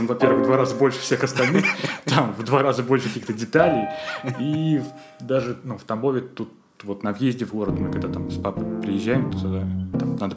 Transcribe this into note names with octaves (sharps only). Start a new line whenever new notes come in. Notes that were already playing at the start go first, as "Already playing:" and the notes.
C#4 E4 G4 C5 C#5
D#5 G5
F#1 F2 D3 D#3
A2 F3
A#2 D3 E3 G3
F#2
C3 E3 A#3 C4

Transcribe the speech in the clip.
он, во-первых, в два раза больше всех остальных, там в два раза больше каких-то деталей, и даже ну, в Тамбове тут вот на въезде в город мы когда там с папой приезжаем, то там надо